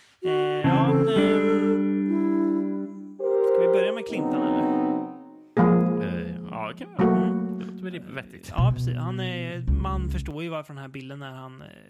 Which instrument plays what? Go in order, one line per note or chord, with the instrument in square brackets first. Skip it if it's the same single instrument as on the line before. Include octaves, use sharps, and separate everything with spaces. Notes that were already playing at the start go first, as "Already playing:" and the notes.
[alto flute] F#4
[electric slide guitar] C#3 E3 C4 [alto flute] A5
[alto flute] A4
[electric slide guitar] G3 D4
[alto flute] E4
[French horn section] G4 A#4 C5
C#3 F#3 B3 C4 D#4
[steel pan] F3 G#3 A#3 G#4
F#3 A3 A#3 F#4
[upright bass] B2
C#2